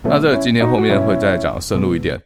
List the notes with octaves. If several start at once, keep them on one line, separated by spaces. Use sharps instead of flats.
B2 F#3 A3 B3 C#4
C#4 E4
D#4 F#4
F#4
B2 F#3 B3 C#4 E4
B2 G#3 B3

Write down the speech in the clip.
那这个今天后面会再讲深入一点。